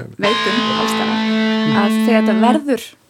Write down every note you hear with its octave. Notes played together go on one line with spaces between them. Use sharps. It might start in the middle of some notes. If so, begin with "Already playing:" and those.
A3 C6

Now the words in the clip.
veitum ja. allstaðar mm. að þegar þetta verður